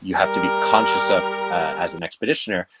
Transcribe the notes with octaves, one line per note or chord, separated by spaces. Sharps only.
G3 A#4